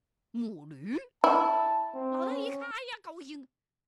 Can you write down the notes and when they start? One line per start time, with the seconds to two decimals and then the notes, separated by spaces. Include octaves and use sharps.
1.24 E4 A5
1.95 C4
2.30 C#4